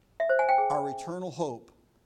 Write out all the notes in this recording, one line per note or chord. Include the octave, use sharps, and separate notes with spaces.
E5
C5
G#5
G5
G#4